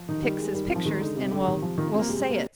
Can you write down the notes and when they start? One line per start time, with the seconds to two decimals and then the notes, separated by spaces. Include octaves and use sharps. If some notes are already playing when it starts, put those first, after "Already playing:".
Already playing: F3
0.09 D#3 D#4
0.23 D#3 G3
0.38 G3 G#3
0.54 D#3 G3
0.65 G3
0.70 C4
0.76 F3
0.85 D#3 G#3
1.01 D3 D#4
1.16 C3 G#3
1.31 D3 G4
1.48 C3 D#3
1.62 F3 G3
1.78 D#3 F4
1.94 C4
1.99 A#3
2.09 C3 G#3
2.20 G#3
2.25 G3 A#3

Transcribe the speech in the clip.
picks as pictures and will will say it.